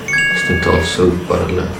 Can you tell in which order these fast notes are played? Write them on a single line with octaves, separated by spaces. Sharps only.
C#7 G#6 F7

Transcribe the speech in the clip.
stundtals ropar eller